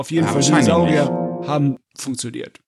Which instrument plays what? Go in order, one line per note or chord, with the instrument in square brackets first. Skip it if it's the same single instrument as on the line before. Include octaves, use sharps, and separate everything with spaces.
[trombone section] E2 A#2 F3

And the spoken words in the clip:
auf jeden Ja, Fall Dinosaurier haben funktioniert.